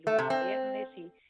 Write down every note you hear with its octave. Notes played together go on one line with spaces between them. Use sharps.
A3
C3
C4